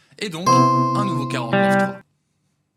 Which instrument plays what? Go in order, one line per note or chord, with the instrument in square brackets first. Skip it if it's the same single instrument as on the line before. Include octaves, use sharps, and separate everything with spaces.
[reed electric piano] C3 B3 E4 [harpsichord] C5
[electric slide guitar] G3